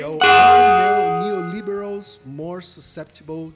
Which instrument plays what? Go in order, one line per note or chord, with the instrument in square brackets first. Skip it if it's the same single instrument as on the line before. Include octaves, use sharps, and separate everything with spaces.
[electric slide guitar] G#4 F#5